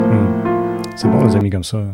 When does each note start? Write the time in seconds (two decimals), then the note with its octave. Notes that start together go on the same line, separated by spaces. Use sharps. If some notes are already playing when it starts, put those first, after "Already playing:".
Already playing: A2 F3 A#3
0.45 F4
1.03 A2 F#3 A3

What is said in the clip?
Hmm. C'est bon, les amis comme ça.